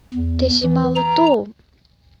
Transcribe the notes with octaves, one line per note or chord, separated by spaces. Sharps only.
E2
E3
A#5